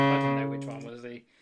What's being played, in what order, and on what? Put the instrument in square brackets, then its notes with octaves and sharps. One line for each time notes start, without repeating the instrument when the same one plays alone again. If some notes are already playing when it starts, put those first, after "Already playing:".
Already playing: [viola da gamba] C#3